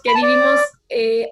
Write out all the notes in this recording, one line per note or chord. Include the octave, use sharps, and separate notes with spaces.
B5
A5
D5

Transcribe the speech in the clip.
que vivimos eh,